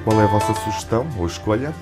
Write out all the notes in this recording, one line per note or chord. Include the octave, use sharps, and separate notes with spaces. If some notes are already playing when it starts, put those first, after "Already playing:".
A3 E4
E4
A3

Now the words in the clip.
Qual é a vossa sugestão ou escolha?